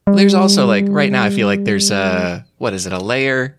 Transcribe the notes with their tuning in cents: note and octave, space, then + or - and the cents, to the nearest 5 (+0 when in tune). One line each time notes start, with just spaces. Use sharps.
G3 +30